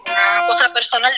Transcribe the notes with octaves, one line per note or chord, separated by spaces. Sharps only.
F4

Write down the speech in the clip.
una cosa personal